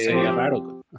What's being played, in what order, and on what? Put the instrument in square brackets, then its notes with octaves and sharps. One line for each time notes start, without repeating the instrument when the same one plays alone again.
[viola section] F3 C4 G4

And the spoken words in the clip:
sería raro.